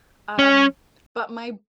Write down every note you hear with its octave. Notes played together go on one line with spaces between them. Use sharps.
C#4